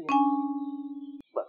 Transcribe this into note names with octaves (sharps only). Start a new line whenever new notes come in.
C#4 D4 G#5